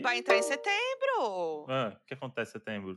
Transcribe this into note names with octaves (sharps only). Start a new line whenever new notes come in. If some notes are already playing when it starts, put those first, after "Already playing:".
G4 A#4 D5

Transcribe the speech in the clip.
Vai entrar em setembro! Ah, o que acontece em setembro?